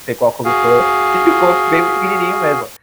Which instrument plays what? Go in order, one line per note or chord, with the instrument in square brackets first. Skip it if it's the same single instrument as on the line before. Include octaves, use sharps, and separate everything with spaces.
[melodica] F#4 G#4 F5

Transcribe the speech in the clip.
pegou a couve-flor e ficou bem pequenininho mesmo.